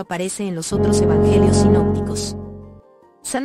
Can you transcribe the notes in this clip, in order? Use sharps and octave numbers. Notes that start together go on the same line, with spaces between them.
F#1 G#3